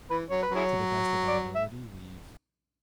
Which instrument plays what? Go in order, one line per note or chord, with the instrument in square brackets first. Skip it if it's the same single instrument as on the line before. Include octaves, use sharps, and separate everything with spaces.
[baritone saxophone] E3 [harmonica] B4
[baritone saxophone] F#3 [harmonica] C#5
[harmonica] B4
[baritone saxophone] F#3
[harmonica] E4 G#4 C#5
D5
E5